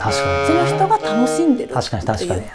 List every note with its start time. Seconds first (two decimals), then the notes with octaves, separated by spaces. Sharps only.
0.07 C#3
1.03 D#3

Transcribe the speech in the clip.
確かにね。その人が楽しんでる確かに確かに。